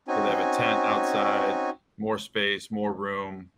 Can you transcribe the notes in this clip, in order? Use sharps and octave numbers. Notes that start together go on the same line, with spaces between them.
C4 C#4 D#4 F#4 G#5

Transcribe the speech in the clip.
So they have a tent outside, more space, more room.